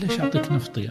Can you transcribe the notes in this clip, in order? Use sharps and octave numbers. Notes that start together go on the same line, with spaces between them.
A#3
C#4
D#4
F4